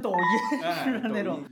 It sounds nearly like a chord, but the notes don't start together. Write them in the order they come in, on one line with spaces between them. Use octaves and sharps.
A5 A#6 B5